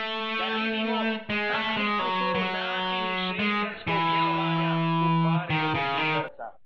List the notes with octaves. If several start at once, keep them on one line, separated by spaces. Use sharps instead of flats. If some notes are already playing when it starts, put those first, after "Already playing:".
Already playing: A3
G#3
A3
G#3
F#3
F#3
G#3
E3
D#3
C#3
D#3